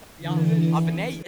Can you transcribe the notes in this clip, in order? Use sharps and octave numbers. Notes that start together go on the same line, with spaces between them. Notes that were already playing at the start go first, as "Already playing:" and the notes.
D3 E3